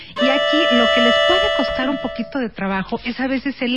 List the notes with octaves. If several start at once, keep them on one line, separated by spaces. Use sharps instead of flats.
D5 E5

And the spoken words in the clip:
Y aquí lo que les puede costar un poquito de trabajo es a veces el